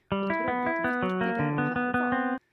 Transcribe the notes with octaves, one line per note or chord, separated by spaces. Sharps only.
G3
E4
B3
E4
B3
F#3
A#3
D3
B3
B3
B3
C4